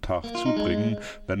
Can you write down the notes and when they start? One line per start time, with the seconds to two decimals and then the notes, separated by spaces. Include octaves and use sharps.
0.24 A#3
0.35 F4
0.46 D#4
0.57 G#3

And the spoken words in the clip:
Tag zubringen, wenn